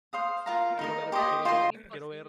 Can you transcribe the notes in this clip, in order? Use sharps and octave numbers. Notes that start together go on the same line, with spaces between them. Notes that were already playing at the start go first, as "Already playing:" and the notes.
C5 F5 D#6
F4 A#4 F5 A#5
D#4 A#4 D#5
G4 C5 D#5
F4 C5 D#5 C6